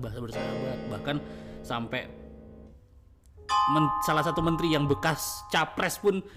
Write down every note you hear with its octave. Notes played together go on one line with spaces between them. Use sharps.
A1 F2 D#3
G#5 A5 C6 D6 D#6 A6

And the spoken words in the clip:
bahas bersahabat. Bahkan sampai men- salah satu menteri yang bekas capres pun